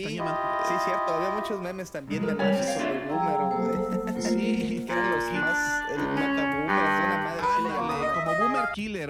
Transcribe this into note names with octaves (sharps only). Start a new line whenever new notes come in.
E4 F4 G4 D#5
C2 G#3
A#4
G3 C#5 G#5
C4
C#5 F5
D4 F4 F#4 D5 E5
F#3 G#4 F5 G5 A#5 E6
F#3 A#3 A4 C5 A5 E6
F#3 A3 A#3 F4 A#4 C5
A#2
D4
C#2
C#4
G2
B4
F#4
A#3
D#6
D#5
E5
D#5
G#4
F5